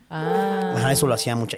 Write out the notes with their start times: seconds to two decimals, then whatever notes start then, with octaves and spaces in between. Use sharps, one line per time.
0.22 A4 A#4 G5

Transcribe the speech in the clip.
Ah. Ajá, eso lo hacía mucha.